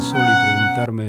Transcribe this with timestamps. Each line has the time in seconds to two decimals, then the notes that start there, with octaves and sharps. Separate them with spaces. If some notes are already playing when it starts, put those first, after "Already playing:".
Already playing: B2 F#3 C#4
0.15 F#5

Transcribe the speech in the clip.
solo y preguntarme